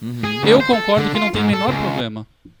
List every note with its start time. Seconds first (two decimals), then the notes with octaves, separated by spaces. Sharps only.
0.24 G#4
0.43 D2
0.60 C5
0.73 A4
0.98 D3
1.15 F4
1.34 G#2
1.53 A4
1.68 C#2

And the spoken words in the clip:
Uhum. Eu concordo que não tem menor problema.